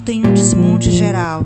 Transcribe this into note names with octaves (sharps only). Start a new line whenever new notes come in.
A#2 G3
F3
F3